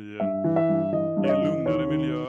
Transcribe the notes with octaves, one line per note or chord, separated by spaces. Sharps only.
G2 E5
E3
E5
G2
E3 D#5
G2
C#5
D#5
E3
D#2 C#5
D#3